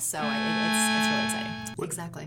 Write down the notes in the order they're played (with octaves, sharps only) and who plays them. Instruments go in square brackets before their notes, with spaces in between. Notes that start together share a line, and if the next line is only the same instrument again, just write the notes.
[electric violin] A3 G#5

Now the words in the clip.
So I, it, it's it's really exciting. exactly.